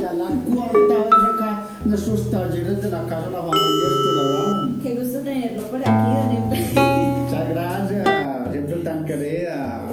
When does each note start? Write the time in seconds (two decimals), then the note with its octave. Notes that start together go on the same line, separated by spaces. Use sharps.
0.75 G#4
1.12 E6
3.53 G4 G#4 E6 F#7
5.86 A2
6.77 C#4
8.06 G4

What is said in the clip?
Ya la cuarta vez acá sus talleres de la casa de la familia Estelarán. Qué gusto tenerlo por aquí, don. Muchas gracias, siempre tan querida.